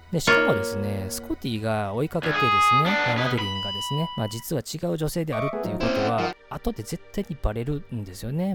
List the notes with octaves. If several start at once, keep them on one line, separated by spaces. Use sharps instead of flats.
A#3 F4 C#5
D2
G#4
B3 D4
B2 B4
B5
D#5 E5 C#6 D6
A3 B3 G#4
F3 F#3 D#4
A#3 C4 C#4 E4 C5
F#5
F3 D#4 A#4 F5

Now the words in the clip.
で、しかもですね、スコティが追いかけてですね、まあ、マデリンがですね、まあ、実は違う女性であるっていうことは、後で絶対にバレるんですよね。